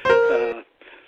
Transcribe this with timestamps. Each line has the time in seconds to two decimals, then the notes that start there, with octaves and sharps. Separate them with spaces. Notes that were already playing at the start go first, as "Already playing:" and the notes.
0.05 C5
0.10 A#4